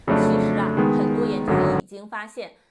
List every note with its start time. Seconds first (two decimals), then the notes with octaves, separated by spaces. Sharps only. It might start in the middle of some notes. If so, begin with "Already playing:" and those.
0.07 F2 C#3 F#3 A3 D4
0.77 D#3 G#3 B3
1.47 G#1 F#2 D3 F#3